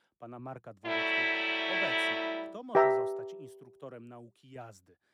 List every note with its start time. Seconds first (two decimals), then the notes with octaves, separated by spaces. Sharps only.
0.85 F#3 G3 A3 E4
2.75 G4 B4 E5 A#5